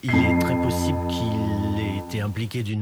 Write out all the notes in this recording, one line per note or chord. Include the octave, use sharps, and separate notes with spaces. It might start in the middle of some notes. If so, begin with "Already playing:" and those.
F2 C7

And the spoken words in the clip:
il est très possible qu'il ait été impliqué d'une